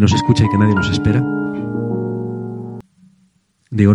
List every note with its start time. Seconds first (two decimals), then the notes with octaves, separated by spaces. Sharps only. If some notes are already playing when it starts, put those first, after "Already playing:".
0.11 D4 A#5
0.27 D3
0.44 D3 B5
0.61 G#3
0.76 D4 F6
0.93 D3
1.10 D3
1.26 G#3
1.42 D4
1.58 A#2
1.74 A#2
1.91 F#3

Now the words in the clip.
nos escucha y que nadie nos espera? Digo,